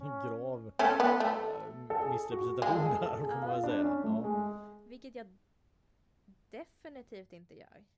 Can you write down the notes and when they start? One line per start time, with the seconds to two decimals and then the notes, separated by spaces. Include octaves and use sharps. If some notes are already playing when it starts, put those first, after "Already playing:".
Already playing: C#4
0.79 A3 C#4 A4
1.00 B3
1.20 A3
1.90 A4
2.02 G#4
2.32 F#4
2.62 G#3 F4
2.76 A4
2.81 G#4
3.03 A4
3.23 G#4
3.42 F4
3.64 D4
3.83 C#4
4.04 A3
4.24 G#3